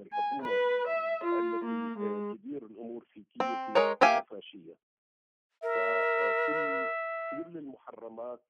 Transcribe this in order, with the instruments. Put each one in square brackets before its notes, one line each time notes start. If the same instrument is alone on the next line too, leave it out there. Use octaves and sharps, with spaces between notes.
[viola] G#5
B4
E5
F4
A#3
G#3
[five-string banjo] C4
G#3 A#4 C#5
A#3 G4 E5 F5 G#5
[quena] A#4 [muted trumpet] E5